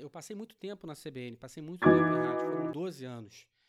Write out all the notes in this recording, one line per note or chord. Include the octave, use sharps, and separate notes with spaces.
E3 D#4 F#4 D6 G#6 A6